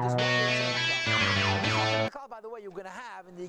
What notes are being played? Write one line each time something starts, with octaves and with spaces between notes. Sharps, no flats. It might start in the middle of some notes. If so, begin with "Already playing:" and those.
Already playing: B2
F#3
A3
E4
A2 D4
G2 C#4
G2 A3
A2 A3